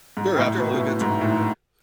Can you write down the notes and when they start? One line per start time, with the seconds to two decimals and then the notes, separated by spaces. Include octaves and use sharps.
0.17 G#2
0.38 A2
0.58 B2
0.74 B2
0.79 A2
1.01 G#2
1.21 A2